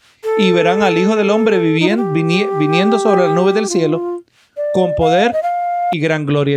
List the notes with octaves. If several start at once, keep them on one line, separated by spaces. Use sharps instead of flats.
A4
D#4
F4
G4
F4
D5
F5
D#5
F5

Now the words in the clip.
y verán al Hijo del Hombre viniendo sobre las nubes del cielo, con poder y gran gloria.